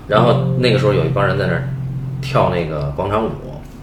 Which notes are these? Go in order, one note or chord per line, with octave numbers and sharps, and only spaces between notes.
C3 F3